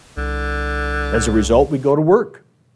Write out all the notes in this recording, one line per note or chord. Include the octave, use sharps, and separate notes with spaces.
C2 D3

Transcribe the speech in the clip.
As a result, we go to work